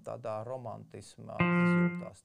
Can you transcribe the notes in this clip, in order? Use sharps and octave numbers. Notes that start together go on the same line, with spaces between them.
F3